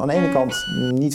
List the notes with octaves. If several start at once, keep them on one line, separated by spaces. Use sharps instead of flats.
C#4
F#6